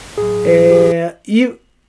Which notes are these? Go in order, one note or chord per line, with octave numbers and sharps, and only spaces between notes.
A2 F#3 G#4
G4
G#4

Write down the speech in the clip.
É, e